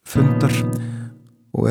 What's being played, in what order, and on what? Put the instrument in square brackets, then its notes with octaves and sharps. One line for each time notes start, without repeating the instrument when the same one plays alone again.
[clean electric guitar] D#2 C#3 F3 B3 D#4 [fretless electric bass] A#2